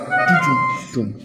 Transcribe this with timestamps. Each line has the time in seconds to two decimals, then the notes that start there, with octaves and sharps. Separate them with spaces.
0.11 F#5
0.18 D#5
0.26 F#5
0.33 F5
0.40 C6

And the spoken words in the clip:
Dum, dum,